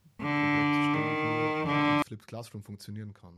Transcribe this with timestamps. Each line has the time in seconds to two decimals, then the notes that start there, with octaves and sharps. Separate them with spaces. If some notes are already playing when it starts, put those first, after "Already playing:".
0.22 D3
0.94 D#3
1.67 D3